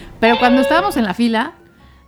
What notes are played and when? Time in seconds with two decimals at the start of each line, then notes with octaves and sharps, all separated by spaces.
0.27 A5
0.33 C5
0.40 C#5